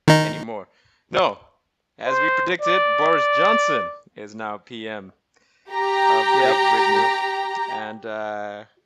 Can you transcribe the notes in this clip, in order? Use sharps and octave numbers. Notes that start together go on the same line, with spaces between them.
D#3 D#4
C5
D5
G4 A#5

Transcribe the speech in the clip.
anymore. No, as we predicted, Boris Johnson is now PM of Yep, Great Britain. yep. And uh,